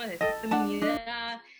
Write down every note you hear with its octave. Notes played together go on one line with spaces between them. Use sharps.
A4 D#5 G5
D4 F#5 A5
D4 D#5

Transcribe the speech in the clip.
De esa feminidad